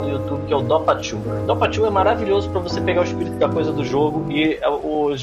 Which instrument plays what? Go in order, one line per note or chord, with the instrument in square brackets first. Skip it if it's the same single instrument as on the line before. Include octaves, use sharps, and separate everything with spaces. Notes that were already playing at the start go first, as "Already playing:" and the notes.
Already playing: [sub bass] G2 [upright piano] A#3 D#4 G#4 C5
[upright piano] A#3 D#4 G#4 C5
[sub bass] A2
[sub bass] G#2 [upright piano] A#3 D#4 G#4 C5
[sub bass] F#2
G2
F2
F#2
[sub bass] F2 [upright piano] A#3 D#4 G#4 C5
[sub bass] F#2
F2
F#2
[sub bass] G2 [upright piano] E3 G3 B3
[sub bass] G#2 [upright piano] E3 G3 B3
[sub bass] A2
A#2
B2
C3
[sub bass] D3 [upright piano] E3 G3 B3